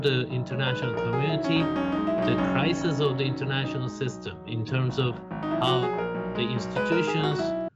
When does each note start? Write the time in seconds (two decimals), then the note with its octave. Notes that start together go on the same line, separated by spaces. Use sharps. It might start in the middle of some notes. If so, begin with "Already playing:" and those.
Already playing: F#1
0.09 D#3
0.30 F#1
0.50 G#3 C#5
0.67 D#3 B4
0.82 A#4
0.93 A#1 A#4
1.13 F#3 G#4
1.29 E4
1.34 D#3
1.44 C#4
1.56 E1 D#4
1.76 B1 C#4
1.92 G#3 D#4
2.07 E4
2.18 B1 D#4
2.38 F#1 C#4
2.59 D#3
2.80 F#1
3.01 F#3
3.22 D#3
3.42 F#1
3.64 B1 D#4
3.85 G#3
4.05 B1
4.26 F#3
4.47 D#3
4.68 G#1
4.89 G#1
5.10 F#3
5.31 G#1
5.43 D#4
5.51 A#1 E4
5.67 F#4
5.72 F#3
5.82 G#4
5.93 A#1
5.98 A#4
6.15 B1
6.35 G#3
6.56 B1
6.76 G#3 B4
6.92 A#4
6.97 D#3
7.07 G#4
7.19 G#1 F#4
7.31 F#4
7.39 B1 E4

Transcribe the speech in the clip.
the international community, the crisis of the international system in terms of how the institutions